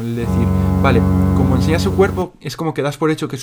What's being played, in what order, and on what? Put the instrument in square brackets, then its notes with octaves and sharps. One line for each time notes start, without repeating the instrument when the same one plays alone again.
[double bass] C#2 F#2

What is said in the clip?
El decir, vale, como enseña su cuerpo, es como que das por hecho que es